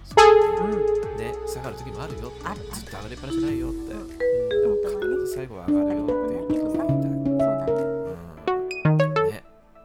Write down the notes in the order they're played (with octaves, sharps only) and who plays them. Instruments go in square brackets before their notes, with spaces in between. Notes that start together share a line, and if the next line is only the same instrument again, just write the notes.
[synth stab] G#4 A4
[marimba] E4
B4
G#4
F#4
[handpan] D4
B4
D#4
E4
C#3
C#4
E5
A#4
[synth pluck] F#4
D#7
D#3
C#5
A4